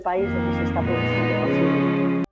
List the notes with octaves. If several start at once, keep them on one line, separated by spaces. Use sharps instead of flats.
F2 D#3 A#3
A#2 G#3 B3 D#4
C#3 F3 G#3 C#4